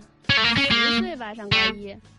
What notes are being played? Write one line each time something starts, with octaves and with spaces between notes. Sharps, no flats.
C#4
A3
A#3
C#4
A#3
A3